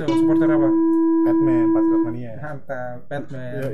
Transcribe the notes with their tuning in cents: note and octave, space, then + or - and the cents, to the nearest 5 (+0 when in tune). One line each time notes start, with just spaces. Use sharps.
E4 -10